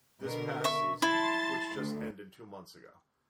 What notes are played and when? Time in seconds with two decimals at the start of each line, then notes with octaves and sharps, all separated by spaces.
0.22 B2 D3 A#4
0.64 E5 C#6
1.02 E4 A5 C6 A6
1.76 D2